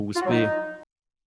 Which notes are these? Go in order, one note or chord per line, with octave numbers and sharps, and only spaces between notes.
F4
F#4
F#3
D#4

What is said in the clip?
USB.